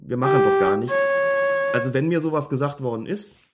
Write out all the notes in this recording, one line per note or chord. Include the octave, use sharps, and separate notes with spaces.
G4
C#5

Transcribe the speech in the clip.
Wir machen doch gar nichts. Also wenn mir sowas gesagt worden ist,